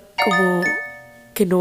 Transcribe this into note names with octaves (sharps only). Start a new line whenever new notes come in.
D5 F5 F#5 A#5
D#6 A6
A6 C#7